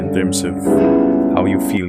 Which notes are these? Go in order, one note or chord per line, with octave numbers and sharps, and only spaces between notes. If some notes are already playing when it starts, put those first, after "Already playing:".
Already playing: G2 D3 G3 C#4
C#2 C#3 G3 B3 E4